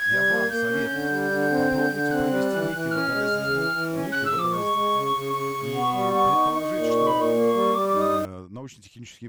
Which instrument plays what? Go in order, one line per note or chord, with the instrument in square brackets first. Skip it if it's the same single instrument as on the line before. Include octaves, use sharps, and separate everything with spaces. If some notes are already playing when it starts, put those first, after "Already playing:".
Already playing: [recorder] G#6
[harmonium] G3
A#3
[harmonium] A#3 [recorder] G6
[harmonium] C#4
D3
G3
D3
C4
D3
D3
[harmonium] C4 [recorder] F#6
[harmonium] G3
E3
E3
[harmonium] C#4 [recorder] F6
[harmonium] G#3
C#3
E3
E3
C#4
[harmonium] C#3 [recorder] F#6
[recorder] E6
[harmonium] F3
[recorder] D6
[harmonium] G#3 [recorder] C#6
[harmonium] G#3
C#3
C#3
[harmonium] C#3 [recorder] C#6
[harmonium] C#3
B3
G3
[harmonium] B3 [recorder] C#6
[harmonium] D#4
[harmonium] D#4 [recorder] C#6
[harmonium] A#2
[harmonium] D#4 [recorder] C#6
[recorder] B5
[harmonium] A#2
[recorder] C#6
[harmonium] A#3
G3
[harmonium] G3 [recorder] D6
[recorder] D6
[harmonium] D#4
[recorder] D#6